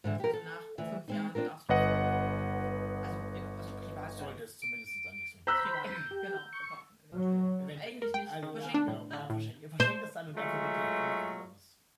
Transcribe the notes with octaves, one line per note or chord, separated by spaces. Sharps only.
G#2 D3 E3
G4 A#4
A4
D2 E3
G#3 C4 D#4
C4 D4 F4 A#4
G1 B4 D#5 F#5
D7
C5 A#5 B5 E6 F#6 G6
G4
C#6
F#3
A#4
G5
D#3
D4
A2
D3
A2
C5
F#3 G#3 A3 F4